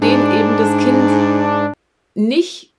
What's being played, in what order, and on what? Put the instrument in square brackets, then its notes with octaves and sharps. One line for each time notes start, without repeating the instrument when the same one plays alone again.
[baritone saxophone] G#2 [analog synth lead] D4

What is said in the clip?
denen eben das Kind nicht